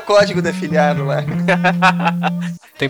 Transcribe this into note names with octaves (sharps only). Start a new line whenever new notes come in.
F#3
F3
F#3
F3
D3
D3
F3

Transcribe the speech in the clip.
código do afiliado lá? Tem